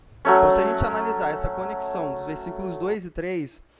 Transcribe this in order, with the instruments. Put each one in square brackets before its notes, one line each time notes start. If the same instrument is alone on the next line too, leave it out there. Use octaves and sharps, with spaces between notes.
[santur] F#3 A3 C#4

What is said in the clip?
Então, se a gente analisar essa conexão dos versículos 2 e 3,